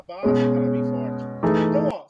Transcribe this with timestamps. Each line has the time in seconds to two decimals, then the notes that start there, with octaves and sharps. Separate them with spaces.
0.23 B2 G#3 C#4
1.43 E3 A3 D#4 G#4